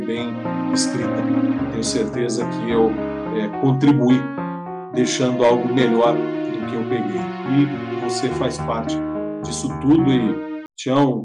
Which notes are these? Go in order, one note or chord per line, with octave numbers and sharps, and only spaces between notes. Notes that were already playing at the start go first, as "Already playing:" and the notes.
Already playing: D#4
A#2
C4
F3
C4 C#4
A#2
A#2
C#2
G#3
C3
F3 D#4
C#2
G#3
F3
F#4
A#3
C#4
F3
F#4
D#3 F4
D#4
F#4
F#3
A#3 F4
D#3
F4
D#4
A#2 F#4
F#4
F4
F#3
C#4 F#4
A#2
F4
F#4
D#2
D#2
D#3
G#3
D#2
D#2
F#3 D#4
A#4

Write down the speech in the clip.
bem escrita. Eu tenho certeza que eu é, contribuí deixando algo melhor do que eu peguei. E você faz parte disso tudo e Tião,